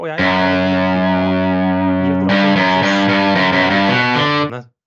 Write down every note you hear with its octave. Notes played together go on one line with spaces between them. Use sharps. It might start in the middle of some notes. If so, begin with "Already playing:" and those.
F#2
G2
F#2
G2
G2
F#2
F#2
G2
B2
D3